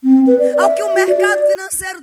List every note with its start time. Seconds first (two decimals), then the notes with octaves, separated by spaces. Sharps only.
0.04 C4
0.27 B4
0.39 D5
0.61 E5
0.96 F#4
1.09 D5